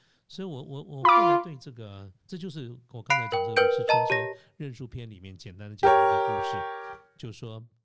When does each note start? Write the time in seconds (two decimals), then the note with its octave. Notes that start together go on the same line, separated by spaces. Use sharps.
1.05 F4 B5 D6
3.10 F5 B5 F#6 C7 D7
3.32 A#4 G5
3.56 A#4 B4 G5 G6 D7
3.88 A#4 D#5 A5 A#5
4.10 G4 C#5 A#6
5.83 G4 A#4 C#5